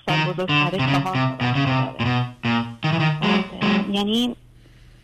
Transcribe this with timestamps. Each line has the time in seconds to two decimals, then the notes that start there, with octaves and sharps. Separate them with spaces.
0.10 D#3
0.49 D3
0.79 C3
0.88 C#3
1.15 C3
1.41 B2
1.55 C#3
1.67 C3
2.00 A#2
2.06 B2
2.45 A#2
2.84 D#3
2.93 E3
3.00 D#3
3.23 F#3 G#3
3.62 F#3 G#3